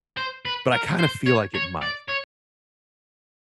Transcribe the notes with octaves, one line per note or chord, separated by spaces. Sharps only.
C5
B4
A#4
C5
C#5
C#5
D5
C#5